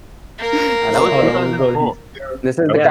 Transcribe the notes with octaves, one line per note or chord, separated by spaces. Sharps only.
A#3 A#4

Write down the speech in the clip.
That was know. How long ago? This is the Yeah.